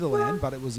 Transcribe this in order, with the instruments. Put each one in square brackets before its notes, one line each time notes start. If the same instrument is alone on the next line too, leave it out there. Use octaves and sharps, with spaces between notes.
[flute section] G#4